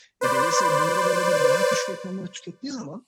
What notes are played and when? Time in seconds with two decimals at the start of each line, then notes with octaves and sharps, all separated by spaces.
0.21 B4 C5 D5